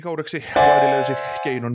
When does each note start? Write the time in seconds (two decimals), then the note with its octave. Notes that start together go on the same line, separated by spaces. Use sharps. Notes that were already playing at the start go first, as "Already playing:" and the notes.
0.56 C5 D5 E5 F#5 G#5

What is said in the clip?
kaudeksi Wildi löysi keinon,